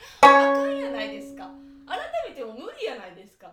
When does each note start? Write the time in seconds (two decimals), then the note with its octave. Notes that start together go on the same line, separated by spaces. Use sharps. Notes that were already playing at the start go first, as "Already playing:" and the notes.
0.23 C#4 C#5